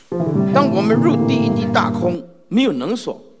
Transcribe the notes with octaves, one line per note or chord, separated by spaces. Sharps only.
F3
E3
D3
A2 C3 G3
C3 E3
A3
C3 E3
A#2 D3 A#3
A2 C3
G2 A#2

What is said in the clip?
当我们入第一滴大空，没有能所，